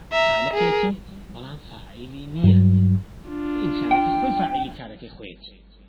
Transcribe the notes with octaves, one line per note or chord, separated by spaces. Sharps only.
E5 A#5
G#4 A#4
G2 F#3
D4 F4
G5